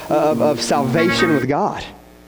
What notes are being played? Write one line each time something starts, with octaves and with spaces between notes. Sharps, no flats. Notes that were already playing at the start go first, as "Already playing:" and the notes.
E3
A#2
A#2
C#4
C#4
D#4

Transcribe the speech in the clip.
of, of salvation with God.